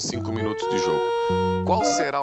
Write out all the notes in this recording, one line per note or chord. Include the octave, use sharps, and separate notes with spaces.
G2 E4
A4
F#4 A#4
F#2 F#3
D4 B4 D#5 F5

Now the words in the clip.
5 minutos de jogo. Qual será